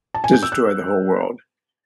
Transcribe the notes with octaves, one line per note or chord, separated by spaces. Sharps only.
A5
G#5
G6
E6
F#6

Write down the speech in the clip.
to destroy the whole world.